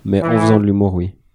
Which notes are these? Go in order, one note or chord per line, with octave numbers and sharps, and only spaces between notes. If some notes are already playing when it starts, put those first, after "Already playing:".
E3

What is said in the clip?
Mais en faisant de l'humour, oui.